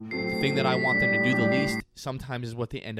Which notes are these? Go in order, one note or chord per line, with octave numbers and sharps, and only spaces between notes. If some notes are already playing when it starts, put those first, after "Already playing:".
Already playing: A2
F#3 A3 C4 C7
A2 C7
F#3 A3 C4
A2 B6
G3 D4 G4
A2
G3 D4 G4
A2 C7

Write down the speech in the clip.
the thing that I want them to do the least sometimes is what they end